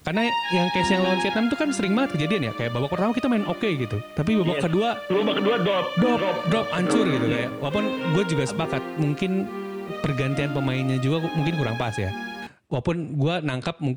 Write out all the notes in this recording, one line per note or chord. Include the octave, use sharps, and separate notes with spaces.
A#5
G#5
G3 C4 F4 A#5
G#5
F5
G3 D4 F4 F5
D5
G#3 D#4 D5
D#5
G3 D4 F4 D5
D#5
G#3 D#4 D#5
D5
D3 G3 C4 D#4 D5
D#3 A#3 D#4
D#3 G#3 C4 D#4
D#3 G#3 C4 C5
A#4
F3 C4 F4 G4
F4
G3 A#3 F4 G4
D#5
D#3 A#3 D4 F4 F5
D#5
D3 G3 C4 D#4 G#5
G3 A#3 F4 G#5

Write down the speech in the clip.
Karena yang case yang lawan Vietnam itu kan sering banget kejadian ya. Kayak babak pertama kita main oke gitu. Tapi babak Yes. kedua Babak kedua drop, drop drop, hancur drop. gitu kayak walaupun gue juga sepakat mungkin pergantian pemainnya juga mungkin kurang pas ya walaupun gue nangkap